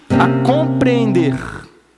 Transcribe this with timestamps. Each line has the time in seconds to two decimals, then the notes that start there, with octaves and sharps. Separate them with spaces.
0.10 C3 A#3 C4 C#4